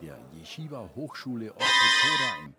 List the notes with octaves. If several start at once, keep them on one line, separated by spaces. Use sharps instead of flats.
B5 C6 D#6 G6 A6 A#6